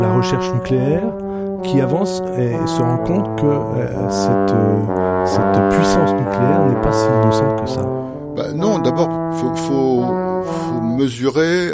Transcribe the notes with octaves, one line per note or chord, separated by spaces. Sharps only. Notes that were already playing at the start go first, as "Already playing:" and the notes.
Already playing: F#3
G3
G3
F#3
E3
A2
G2
F#2
G2
G2
A2
C3
D3
E3
F#3
E3